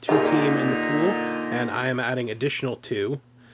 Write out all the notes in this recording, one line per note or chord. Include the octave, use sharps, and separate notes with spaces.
A#2 D3 D#3 G3 D#4 G#4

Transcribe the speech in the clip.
two team in the pool, and I am adding additional two.